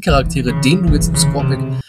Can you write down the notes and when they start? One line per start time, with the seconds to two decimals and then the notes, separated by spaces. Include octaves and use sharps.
0.09 E3
0.48 C#3
0.87 E3
1.14 C#3
1.39 C3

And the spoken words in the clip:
Charaktere, denen du jetzt einen Scorpic